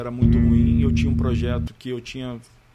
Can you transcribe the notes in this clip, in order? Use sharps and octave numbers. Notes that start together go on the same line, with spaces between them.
G#1 D#2 A#2